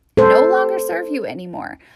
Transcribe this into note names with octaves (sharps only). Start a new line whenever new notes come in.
A4 C5